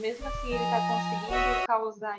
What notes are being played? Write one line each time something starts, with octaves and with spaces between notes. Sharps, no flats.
D#1 D5
F3 D#5 G#5 A#5
D#1 F#4 C#5 D#5 E5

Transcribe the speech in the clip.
mesmo assim ele está conseguindo causar,